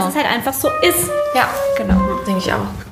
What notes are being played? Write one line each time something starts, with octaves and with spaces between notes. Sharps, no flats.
D#5
D5
C#5
C5